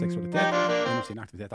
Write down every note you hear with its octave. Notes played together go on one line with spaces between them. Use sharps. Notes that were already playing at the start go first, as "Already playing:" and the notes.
Already playing: F3
D#4 G4
D4 F4
A#3 D4
C4